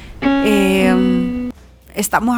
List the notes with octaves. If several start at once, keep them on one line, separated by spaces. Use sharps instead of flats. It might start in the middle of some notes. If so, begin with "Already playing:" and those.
C#4
B3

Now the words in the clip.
Eh, estamos